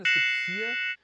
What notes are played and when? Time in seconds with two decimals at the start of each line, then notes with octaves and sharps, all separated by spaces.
0.05 F#6 A#6 C7 C#7 E7 F#7